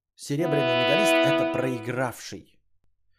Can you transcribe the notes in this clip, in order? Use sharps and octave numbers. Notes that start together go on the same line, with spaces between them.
B3 E4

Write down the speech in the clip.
Серебряный медалист это проигравший.